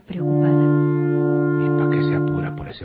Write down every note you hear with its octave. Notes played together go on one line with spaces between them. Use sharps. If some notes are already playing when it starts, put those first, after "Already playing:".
D3 F4